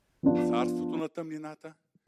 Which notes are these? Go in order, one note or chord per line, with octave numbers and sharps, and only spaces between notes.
F3 B3 D4 F4